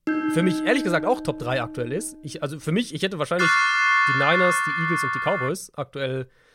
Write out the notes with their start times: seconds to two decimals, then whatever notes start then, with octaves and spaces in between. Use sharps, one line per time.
0.07 D#4 G6
3.39 C#6 D6 F6 F#6 A6 C7